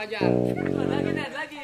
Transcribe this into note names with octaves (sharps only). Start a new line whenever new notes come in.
B1
F#1